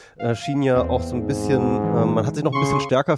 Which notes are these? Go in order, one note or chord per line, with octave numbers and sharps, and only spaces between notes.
F5
E2 C4
G#2
E3
C#3 C6 C#6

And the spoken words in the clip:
äh, schien ja auch so ein bisschen, äh, man hat sich noch ein bisschen stärker,